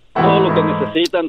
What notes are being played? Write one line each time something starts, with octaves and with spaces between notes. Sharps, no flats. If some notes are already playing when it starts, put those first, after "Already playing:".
G#2 E3 A3 E4 F#5
G#2 E3 A3 E4